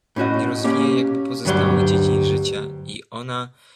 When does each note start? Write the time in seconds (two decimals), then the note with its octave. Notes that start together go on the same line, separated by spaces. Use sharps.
0.16 A2 C#4 F#4 D#5
0.64 A#3 C#4 G4
1.45 D2 G2 F#3 G3 C6